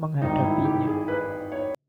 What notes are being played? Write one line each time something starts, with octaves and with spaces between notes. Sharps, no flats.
G#1 G2 D#3 D#4
E4
G4
G#4
B4
C#5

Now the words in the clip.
menghadapinya.